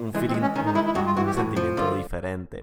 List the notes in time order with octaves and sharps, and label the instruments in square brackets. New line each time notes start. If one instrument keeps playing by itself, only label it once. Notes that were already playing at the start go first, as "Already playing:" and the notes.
[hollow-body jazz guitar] E3 [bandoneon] G#3
[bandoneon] C4
[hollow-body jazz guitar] G#3
[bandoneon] C#4
[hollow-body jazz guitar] D#3 [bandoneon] C#4
[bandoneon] D#4
[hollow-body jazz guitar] G#3 [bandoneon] E4
[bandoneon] E4
[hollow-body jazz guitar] G2 [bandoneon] F#4
[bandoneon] F4
[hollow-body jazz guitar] E3 [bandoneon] F#4
[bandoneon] G4
[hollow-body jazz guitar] A2 [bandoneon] F#4
[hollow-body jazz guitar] F3
[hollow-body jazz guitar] D3 [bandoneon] F4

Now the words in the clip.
un feeling, un, un sentimiento diferente.